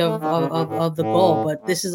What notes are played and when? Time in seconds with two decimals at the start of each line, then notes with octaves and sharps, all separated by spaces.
0.04 A3
0.20 D#3
0.36 C#3
0.52 C3
0.67 A2
0.98 A2
1.61 A2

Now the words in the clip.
of, of of the goal. But this is